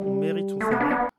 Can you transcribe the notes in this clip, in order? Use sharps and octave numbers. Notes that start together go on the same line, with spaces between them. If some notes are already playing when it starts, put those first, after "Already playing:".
Already playing: G3
A3
B3
D4
B3